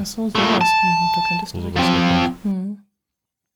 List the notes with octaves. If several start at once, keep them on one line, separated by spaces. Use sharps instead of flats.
A#2 A3
A5
F3 C4